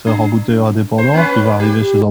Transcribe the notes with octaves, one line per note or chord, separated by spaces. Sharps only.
D4
C5
B3 C#4 B4
G4